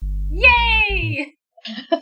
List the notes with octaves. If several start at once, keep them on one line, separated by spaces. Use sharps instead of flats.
G1
C#2
A1
G#1
A2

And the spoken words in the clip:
Yay!